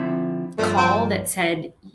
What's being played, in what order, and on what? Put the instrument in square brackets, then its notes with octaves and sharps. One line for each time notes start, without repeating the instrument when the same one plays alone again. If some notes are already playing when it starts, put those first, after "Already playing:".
Already playing: [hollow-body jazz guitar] D3 F3 C4 E4
[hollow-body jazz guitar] G2 F3 A#3 D4 F4 [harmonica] A3
[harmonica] C4